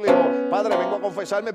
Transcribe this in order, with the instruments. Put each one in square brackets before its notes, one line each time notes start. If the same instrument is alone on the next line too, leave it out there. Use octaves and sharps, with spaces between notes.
[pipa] C3 F3 A#3 [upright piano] B3 C#4
[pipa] C3 F3 A#3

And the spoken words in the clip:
le dijo, padre, vengo a confesarme